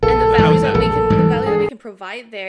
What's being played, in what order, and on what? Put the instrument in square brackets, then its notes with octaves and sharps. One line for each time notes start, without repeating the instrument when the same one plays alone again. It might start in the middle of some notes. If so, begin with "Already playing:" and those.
[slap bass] A#1 [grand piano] A4
[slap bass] G#2 E3 G3
[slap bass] A#1 [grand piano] A4
[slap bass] G#2 E3 G3
[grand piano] G#4